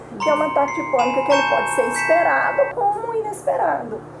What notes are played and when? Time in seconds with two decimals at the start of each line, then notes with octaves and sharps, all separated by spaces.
0.20 A#5 C6 C#7
0.68 C7
0.99 G#5 B5 E7
1.30 A5 A#5 C#6 G6 C#7 E7
1.95 G6 B6 C#7 E7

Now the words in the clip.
Uhum. Que é um ataque de pânico que ele pode ser esperado como inesperado.